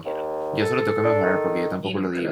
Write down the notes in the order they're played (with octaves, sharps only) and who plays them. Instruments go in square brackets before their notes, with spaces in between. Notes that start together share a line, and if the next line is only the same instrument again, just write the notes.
[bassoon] D#2
[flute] A4
[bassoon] D4
D#3